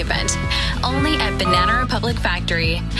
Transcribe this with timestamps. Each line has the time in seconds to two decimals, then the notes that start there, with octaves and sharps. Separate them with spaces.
0.15 E3 C#5
0.90 C3 G4
1.45 G4 C#5 E5 A5 D#6